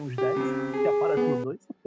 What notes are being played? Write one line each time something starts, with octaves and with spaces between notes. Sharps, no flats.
G4
C#3 C4
G#4
B3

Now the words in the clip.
Uns 10? Que aparece no 2?